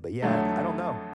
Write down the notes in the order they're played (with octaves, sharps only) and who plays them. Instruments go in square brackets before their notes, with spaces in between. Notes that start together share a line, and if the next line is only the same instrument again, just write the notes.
[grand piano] F2 D3 F#3 A3